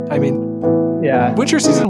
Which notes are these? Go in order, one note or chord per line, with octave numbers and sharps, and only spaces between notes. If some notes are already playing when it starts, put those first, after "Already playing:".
Already playing: A2 E3 B3
A2 E3 B3
A2 E3 B3
A2 E3 B3
C#3 E3 A3 D#4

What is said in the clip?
I mean, Yeah, Witcher season